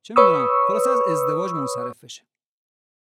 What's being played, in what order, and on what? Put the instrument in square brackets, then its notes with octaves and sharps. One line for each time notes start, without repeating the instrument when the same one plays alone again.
[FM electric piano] B4 C#5 B5 C#6 D#6 E6